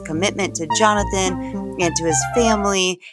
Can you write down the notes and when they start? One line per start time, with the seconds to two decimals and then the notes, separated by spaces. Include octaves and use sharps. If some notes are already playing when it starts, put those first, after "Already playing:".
Already playing: A#1 G3 D5
0.14 A2
0.42 A2
0.70 A2 A#5
0.98 A#1
1.26 C4
1.54 G3
1.82 C2 A5
2.10 C3 G5
2.21 F5
2.33 E5
2.38 C2
2.44 F5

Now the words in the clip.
commitment to jonathan and to his family